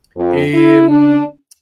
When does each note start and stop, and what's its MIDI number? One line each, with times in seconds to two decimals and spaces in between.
0.16 0.42 41
0.54 0.86 64
0.89 1.25 62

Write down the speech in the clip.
eh,